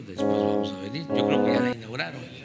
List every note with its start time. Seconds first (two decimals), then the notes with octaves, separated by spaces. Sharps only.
0.18 G#2 C#4
1.10 G#2 C#4
1.32 B3
1.47 C#4
1.56 B3